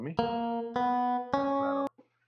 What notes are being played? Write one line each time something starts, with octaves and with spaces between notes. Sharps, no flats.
A#3
B3
C#4